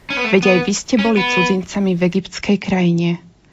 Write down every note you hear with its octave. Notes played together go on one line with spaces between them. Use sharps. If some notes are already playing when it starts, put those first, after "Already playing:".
C#4
B3
A3
B3
C#4
B3